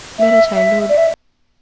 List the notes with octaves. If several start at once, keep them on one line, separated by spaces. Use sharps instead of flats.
E5
E5
D5
E5